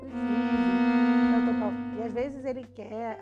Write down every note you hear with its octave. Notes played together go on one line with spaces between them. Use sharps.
A#3 B3